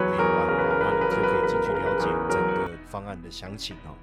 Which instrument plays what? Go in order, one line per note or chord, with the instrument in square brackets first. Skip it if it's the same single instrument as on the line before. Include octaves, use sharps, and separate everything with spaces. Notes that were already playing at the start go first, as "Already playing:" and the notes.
Already playing: [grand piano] E2 F#3 B4 C#5
E2 A#4
C#3 A#4
B4
A#4
E2 B4
A#4
B4
F#3 A#4
B4
A#4
E2 B4
A#4
C#3 B4
A#4
B4
E2 A#4
F#3 A#4